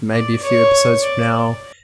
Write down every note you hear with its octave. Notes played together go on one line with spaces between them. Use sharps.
D5
C#5
D5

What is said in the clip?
Maybe a few episodes from now.